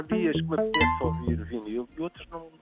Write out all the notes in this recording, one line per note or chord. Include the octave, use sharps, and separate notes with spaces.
A3
E2
A3
B5
E2 A5 C6
E2
E2